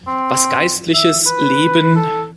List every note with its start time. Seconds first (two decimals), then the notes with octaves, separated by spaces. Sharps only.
0.07 C4
0.94 E5
1.26 B4
1.96 A4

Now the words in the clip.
was geistliches Leben